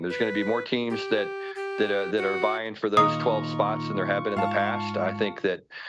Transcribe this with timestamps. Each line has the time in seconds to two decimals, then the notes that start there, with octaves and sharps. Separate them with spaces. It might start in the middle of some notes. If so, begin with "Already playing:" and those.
0.10 B4
0.90 G4
1.55 G4
2.17 F#4
2.97 A#2 D#3 F4 D#5 A#5 C#6 D#6
4.37 G#2 F5 A5